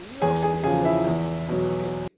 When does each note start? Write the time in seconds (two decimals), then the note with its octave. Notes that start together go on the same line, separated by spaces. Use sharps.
0.22 E2 G#4 G#5
0.43 G#4 G#5
0.63 C#3 F3 G#4 G#5
0.85 E4 E5
1.07 E2
1.48 B2 F#3